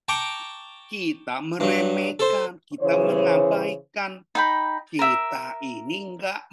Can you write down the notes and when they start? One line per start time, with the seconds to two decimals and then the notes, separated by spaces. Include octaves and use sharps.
0.08 G5 A5 A#5 C#6 D6
1.60 G2 F#3
2.19 A4 C5
2.81 C#3 E3 C5 C#5
4.35 D#4 G5 B5
4.99 A#4 E5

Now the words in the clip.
kita meremehkan, kita mengabaikan, kita ini nggak